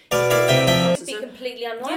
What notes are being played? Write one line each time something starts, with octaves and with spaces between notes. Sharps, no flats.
B2 D5 F5
E4 D5 F5
C3 E5 G5
F3 E5 G5